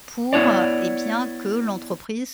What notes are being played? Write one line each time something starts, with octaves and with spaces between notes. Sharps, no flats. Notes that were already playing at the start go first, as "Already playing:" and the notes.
B3 E4 C#5 D5